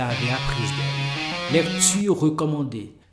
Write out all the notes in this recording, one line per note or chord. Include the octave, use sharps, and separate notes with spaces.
C3
C#3
D#3
F3
F#3
F#3